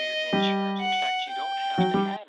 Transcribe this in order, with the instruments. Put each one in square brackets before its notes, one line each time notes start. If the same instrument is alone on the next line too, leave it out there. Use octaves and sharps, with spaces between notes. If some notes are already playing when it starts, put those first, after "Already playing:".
Already playing: [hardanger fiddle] D#5
[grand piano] G3 G4
[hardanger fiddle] F#5
G5
[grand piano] F#3 F#4
G3 G4